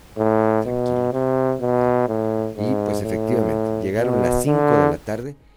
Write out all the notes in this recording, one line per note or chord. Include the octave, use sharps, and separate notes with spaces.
A2
B2
C3
B2
A2
G#2
A2
B2
D3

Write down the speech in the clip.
tranquilos. Y pues efectivamente, llegaron las 5 de la tarde,